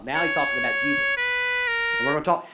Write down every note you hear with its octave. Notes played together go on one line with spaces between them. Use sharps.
C#5
B4
A#4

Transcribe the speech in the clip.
Now he's talking about Jesus. And we're going to talk.